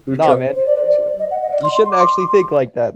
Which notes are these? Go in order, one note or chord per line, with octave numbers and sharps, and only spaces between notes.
C5
C5
D5
C5
D5
D#5
F#5
D#5
D5
C6
C6
C6
D6
C6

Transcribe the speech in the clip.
They're Nah, man. You shouldn't actually think like that.